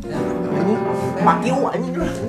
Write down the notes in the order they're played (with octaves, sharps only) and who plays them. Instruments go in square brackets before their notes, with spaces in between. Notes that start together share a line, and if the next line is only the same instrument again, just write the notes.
[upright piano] F#3 B3 D4 [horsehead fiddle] G3
[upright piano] G2 D3 F#3 A3 [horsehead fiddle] G3
[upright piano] F2 C3 F3 A3 C4
[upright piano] E2 C#3 F3 A#3 [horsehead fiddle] G#3